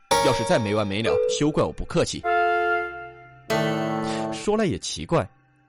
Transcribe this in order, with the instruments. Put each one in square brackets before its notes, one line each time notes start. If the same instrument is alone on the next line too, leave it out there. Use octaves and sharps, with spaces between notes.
[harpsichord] C#4 A#4 C#6
[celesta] A4 B4
[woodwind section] F4 A4 F5
[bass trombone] A2 [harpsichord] D#3 D4 [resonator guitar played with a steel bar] A3